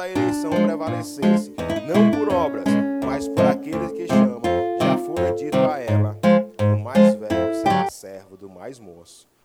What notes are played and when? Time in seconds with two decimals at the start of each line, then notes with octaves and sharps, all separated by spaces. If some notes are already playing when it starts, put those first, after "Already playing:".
0.15 A#2 D4
0.52 F3 G#3
0.87 A#2
1.22 F3 G#3
1.58 E2 D#4
1.70 E4
1.76 D#4
1.94 B2 G#3 E4
2.13 D4
2.30 E2 C#4
2.66 B2 G#3 C#4
3.02 D2
3.37 C3 F3 G#3
3.73 D2
4.09 C3 F3 G#3
4.44 F2 F4
4.80 C3 D#3 G3
5.16 F2
5.52 C3 D#3 G3
5.88 G#2
6.23 F3 G#3
6.59 G#2
6.95 F3 G#3
7.30 F2 E4
7.66 D3 F#3 G4